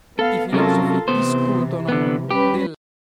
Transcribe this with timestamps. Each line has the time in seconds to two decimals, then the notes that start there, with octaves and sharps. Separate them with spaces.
0.19 B3 A4 F5
0.53 C3 F#3 C#4 F4 A4 A#4
1.08 C3 E3 B3 C5
1.89 D3 B3
2.31 G3 C#4 G4 B4